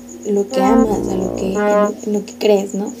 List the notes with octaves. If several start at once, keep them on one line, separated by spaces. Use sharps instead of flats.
C4
A#1
G#3